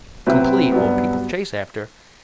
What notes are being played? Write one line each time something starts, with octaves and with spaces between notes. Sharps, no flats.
C3 F#3 C4 E4 B4
G2 F#3 B3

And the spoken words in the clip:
complete or people chase after,